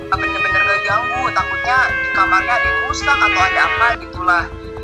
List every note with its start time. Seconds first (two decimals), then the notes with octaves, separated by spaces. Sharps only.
0.19 D#5
0.82 D#5
1.13 C#5
1.76 C5
2.38 C#5
3.01 G#4
3.32 F#4
3.64 D#4